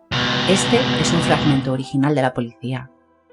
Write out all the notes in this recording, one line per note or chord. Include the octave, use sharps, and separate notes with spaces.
C#2 B2